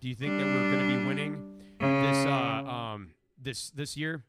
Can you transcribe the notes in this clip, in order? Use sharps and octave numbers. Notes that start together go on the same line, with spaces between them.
G3 D4
C#3